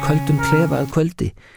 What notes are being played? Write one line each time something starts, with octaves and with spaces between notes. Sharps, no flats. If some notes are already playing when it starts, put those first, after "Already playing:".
Already playing: C#3 C#4
A#4